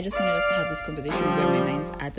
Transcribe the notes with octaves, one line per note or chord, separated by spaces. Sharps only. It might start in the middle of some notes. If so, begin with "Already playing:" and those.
D5 F5
F3 G3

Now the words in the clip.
just wanted us to have this conversation of where my mind's at